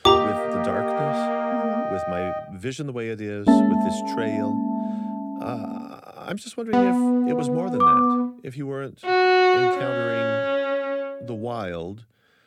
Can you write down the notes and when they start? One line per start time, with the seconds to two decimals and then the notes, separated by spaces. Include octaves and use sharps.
0.05 A#3 G4 D#5 G5 A#5 D6
3.47 G#3 A#3 C#4 E5 A5
6.73 B3
7.80 D6
9.05 F#4
9.77 C#4